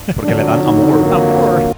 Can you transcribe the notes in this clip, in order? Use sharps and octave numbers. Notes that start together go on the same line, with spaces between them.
F2 D3 F#3 D4
D#4
A#3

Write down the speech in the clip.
perquè le dan amor. Amor.